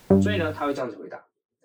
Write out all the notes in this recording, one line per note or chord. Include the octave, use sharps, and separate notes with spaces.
G2